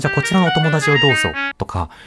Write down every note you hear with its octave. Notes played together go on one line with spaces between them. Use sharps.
G4
A#4
F#5
D4
G#4
A#5
D#4
C#4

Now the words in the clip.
じゃあ、こちらのお友達をどうぞとか、